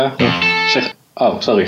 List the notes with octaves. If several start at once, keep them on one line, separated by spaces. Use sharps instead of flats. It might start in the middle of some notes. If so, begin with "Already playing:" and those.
F2
A4